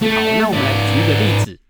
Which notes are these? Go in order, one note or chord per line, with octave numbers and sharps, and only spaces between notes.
A3
G#2 D5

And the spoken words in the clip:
好，那我们来举一个例子。